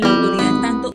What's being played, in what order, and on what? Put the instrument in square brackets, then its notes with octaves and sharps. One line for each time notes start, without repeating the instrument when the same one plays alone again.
[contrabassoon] E2 [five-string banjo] G3 A#4
[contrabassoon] F2
[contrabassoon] G#1 [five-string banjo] B3
[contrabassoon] C2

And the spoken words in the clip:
la autoridad tanto